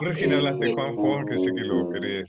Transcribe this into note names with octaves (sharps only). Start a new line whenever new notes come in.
F#2
A#2
G#2
F#2
F2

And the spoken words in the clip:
Recién eh, hablaste de eh, Juan Fon, que sé que lo querés,